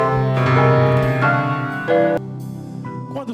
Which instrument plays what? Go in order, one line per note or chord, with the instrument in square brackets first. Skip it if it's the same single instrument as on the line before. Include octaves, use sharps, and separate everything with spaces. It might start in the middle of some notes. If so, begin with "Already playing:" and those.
Already playing: [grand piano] C3 [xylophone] A4 C5 E5 G5 C6
[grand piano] B2
C3
[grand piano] C#3 [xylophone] A#4 D#5 G#5
[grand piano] D3 [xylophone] F5 A5 C#6 F6
[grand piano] E3 [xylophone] B4 D5 F5